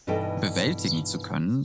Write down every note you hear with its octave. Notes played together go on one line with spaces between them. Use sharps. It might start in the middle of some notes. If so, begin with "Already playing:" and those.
G2 B2 E3 D#4 A4 G5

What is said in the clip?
bewältigen zu können.